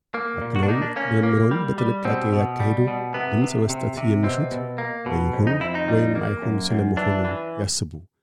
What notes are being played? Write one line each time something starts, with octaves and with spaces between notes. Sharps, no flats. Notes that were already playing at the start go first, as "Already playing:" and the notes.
A#3
A#2
F#4
D4
A#3 D#4
D4
A#3 C#4
A#3
G3
G3
B2 C4
B2
G3
B2
C3 B3
C3
C3
C3
B2 C4
B2
A#3
B2
F2
D#4
F2 E4
D#4
G3
A#3
F#2
F#2
E3 D4
E3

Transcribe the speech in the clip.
አክለውም ምርምሮን በጥንቃቄ ያካሂዱ። ድምፅ መስጠት የሚሹት ለይሁን ወይም አይሁን ስለመሆኑ ያስቡ።